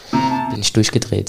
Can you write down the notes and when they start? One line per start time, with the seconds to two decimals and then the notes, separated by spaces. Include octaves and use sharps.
0.13 C3 A#5
0.30 A5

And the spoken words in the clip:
bin ich durchgedreht.